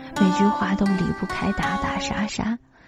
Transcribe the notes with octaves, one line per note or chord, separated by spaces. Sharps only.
D4
G4
F#4
C#4